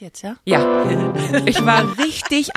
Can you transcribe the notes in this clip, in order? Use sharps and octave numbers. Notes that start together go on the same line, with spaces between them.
B3 F4 B4 C5 D5 E5
C3 F3 G#3 G4
D3 G4
C#3
D3 A#3 D6